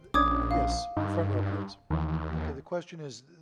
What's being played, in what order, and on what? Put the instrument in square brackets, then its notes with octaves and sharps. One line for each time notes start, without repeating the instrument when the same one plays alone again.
[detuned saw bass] A#1 [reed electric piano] C#4 D4 [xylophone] D6 D#6 G#6
[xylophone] F5
[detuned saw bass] G2 [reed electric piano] D#4
[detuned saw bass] D#2 [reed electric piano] D#3 E3